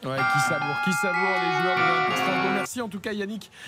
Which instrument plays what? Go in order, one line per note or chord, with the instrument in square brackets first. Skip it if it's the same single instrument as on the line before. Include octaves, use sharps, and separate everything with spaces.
[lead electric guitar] B2 G5 [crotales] D6 F6 C7
[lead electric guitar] G#5
[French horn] F#4 [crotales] B6 C#7
[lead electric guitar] B2 F5 [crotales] D6 D7
[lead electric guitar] C4 G#4 [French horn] F#4 [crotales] C#6 F7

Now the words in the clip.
Ouais, qui savoure, qui savoure les joueurs de l'Olympique Strasbourg. Merci en tout cas Yannick